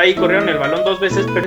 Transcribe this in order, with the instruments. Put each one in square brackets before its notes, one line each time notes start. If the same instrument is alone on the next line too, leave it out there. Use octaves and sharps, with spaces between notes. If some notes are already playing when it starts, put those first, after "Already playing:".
[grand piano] E3 A3 C#4 E4 A4 [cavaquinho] E5
[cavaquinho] D#5
D#5
D#5
C#5
[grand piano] B2 A3 E4 A4 [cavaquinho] B4
[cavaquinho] C#5
B4